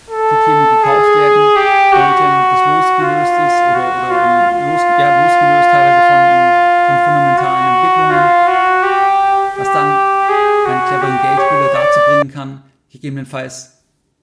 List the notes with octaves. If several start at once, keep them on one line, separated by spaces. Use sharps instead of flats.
A4
G#4
G4
F#4
F4
F#4
F4
F4
F#4
F4
F#4
G4
G4
G#4
F#4
G4
C#5
D5